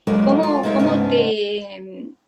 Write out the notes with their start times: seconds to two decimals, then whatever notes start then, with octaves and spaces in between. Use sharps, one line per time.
0.07 D3 F#3 G#3 A#3 F#4 A#4
0.43 F4
0.63 G#3 A#3 D#4 A#4 C#5 E5
0.79 G#2 C#3 B3 C#4 D4